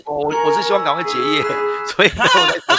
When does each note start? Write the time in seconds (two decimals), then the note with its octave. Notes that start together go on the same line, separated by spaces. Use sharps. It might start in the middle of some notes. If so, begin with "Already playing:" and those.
0.30 A#4 G#5 C#6 G#6 C#7 F#7
0.67 A#5 E6 B6
1.05 G#4 A#5 E6 B6
1.43 G#4 B5 F#6 B6 E7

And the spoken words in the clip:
我我是希望赶快结业，所以